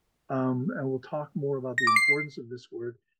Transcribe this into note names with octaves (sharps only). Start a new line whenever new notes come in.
A#6
D6
C7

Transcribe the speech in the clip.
Um, and we'll talk more about the importance of this word.